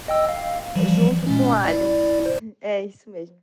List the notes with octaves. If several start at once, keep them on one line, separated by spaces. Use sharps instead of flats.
D#5 G5 E6
F5
E3 F3 G3
A#2 G#3 C#4
E4 D5
C5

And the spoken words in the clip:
junto com alho. É isso mesmo.